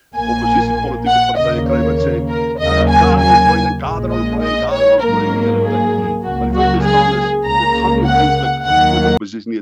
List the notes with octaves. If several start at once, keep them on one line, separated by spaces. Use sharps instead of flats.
A#1 A#2 A#3 G#5
F#5
D#2 C#3 A#3 D#5
C#5
A#4
D#2 C#3 F#3 A#3 D#5
G#5
G#5
A#1 A#2 G#3
D#5
D#5
C#5
G#2 F#3 A#3 A#4
G#4
C#2 C#3 F#3 A#3 F#4
F#4
G#4
C#2 C#3 A#3 A#5
F#5
D#2 D#3 F#3 A#3 F#5